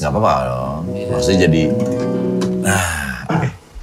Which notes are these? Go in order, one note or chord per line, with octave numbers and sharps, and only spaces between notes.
B2
B2
B2
B2
B2
B2
B2
B2
F#3
F#3
E2